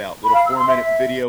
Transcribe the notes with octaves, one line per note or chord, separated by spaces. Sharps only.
B5
F5
E6
C6
E5